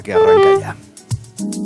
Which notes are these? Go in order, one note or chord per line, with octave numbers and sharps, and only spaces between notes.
A4
A4
G4